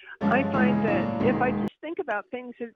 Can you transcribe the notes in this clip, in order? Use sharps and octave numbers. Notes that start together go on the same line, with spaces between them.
G2 D3 F3 G#3 C#4
C#2 C#3 E3 G#3
A2 F#3 A#3 D4
E1 D#2 D#3 G#3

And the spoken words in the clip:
I find that if I just think about things,